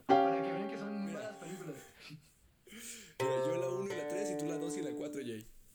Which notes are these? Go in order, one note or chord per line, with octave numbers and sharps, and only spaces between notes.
C#4 G4 F5 G5
C3
D3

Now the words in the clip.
Para que vean que son Mira. malas películas. Mira, yo la 1 y la 3 y tú la 2 y la 4, Jay.